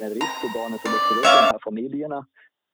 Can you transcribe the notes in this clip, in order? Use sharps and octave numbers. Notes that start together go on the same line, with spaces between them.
A#5
D5
C#5 E5 F5 D6